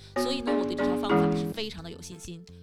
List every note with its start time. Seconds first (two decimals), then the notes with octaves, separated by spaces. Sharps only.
0.16 B3 F#4 C#5
0.47 B3 D4 G#4 D5
0.78 B3 D4 G#4 D5
1.09 E3 G#3 C#4 E4 G#4